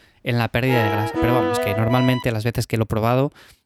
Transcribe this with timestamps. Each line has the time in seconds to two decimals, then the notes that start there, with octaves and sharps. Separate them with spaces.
0.68 E4 A#4 G#5
1.14 B3 E4
1.56 E5
1.91 B5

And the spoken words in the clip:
en la pérdida de grasa. Pero vamos, que normalmente las veces que lo he probado